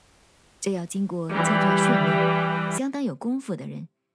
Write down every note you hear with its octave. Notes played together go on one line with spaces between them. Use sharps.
E3 G3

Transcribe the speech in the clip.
这要经过静坐训练，相当有功夫的人，